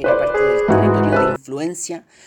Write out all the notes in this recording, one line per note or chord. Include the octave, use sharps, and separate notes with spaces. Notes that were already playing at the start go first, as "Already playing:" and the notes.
B4 C5 D5
G#4
G#2 E3 F#4 G#4
C3 B4 A5 E6